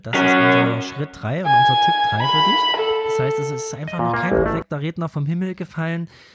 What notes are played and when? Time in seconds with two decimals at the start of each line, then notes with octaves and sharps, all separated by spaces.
0.14 F#3 C#4
1.46 G#5
2.23 B5
2.77 A4
3.88 D#5
3.99 A#2
4.14 A#3
4.32 A1
4.46 A3